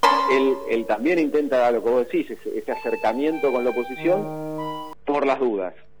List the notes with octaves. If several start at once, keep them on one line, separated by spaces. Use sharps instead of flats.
C#4 A5 B5 C6
A5
G5
D#3
B5